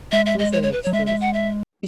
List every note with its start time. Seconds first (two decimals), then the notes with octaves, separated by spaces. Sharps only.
0.12 G#3 E5
0.26 E5
0.39 D#5
0.52 C#5
0.63 C#5
0.73 B4
0.83 C#5
0.87 F#3
0.93 G#3 E5
1.06 E5
1.21 F#5
1.34 E5